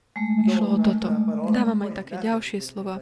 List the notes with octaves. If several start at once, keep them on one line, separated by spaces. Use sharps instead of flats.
G#3 A3